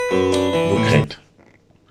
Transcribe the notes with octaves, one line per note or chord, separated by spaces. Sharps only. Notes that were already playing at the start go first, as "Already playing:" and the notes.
Already playing: B4
F#2
D4
E3
A2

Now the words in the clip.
Nu cred.